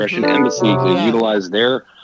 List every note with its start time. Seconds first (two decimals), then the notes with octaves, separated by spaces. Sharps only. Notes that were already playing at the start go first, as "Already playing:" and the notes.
0.23 B3 D4 A4 B4 D5
0.58 C3 F#3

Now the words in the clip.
Russian embassy to yeah. utilize their